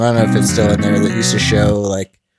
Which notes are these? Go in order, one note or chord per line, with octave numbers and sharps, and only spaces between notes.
B2 G3 C4 D#4
F2 D3 F#3 A3
E3 A3 C4 D#4
B2 F#3 B3
E2 C3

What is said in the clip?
I don't know if it's still in there that used to show like